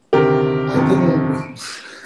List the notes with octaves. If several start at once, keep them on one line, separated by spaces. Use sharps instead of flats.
D2 C3 D#3 G4 A#4
G1 F2 C3 D#3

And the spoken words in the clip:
Aí tem um